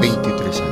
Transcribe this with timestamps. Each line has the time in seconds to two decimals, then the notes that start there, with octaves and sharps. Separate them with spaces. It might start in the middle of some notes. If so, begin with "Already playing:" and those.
Already playing: C3 F3 G#3 C#4
0.24 G#4
0.55 G#4